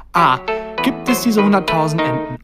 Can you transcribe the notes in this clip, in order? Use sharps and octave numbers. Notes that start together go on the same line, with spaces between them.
F#3 G4
A3 A4
E2 B4
F#3 C5
D#3 B4
A3 B4
D#3 D#4